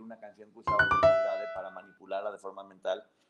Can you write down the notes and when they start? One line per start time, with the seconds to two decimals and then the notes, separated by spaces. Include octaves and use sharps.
0.67 C6
0.79 F#6
0.91 D6
1.03 E5